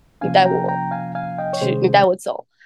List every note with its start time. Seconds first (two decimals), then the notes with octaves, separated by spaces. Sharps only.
0.21 C3 F3 A#3 C#4 F5 G#5
0.45 G5 A#5
0.68 G5 A#5
0.91 F5 G#5
1.15 F5 G#5
1.38 D#5 G5
1.53 C#5
1.61 C3 D#3 G#3 C#4 G#4 C5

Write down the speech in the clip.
你带我去，你带我走，